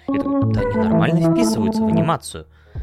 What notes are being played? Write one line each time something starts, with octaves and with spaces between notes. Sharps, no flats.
C#4
C#4
A2
B4
A3
E3
E3
E4
A3
A3
A3
E3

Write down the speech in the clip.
И такой, да они нормально вписываются в анимацию.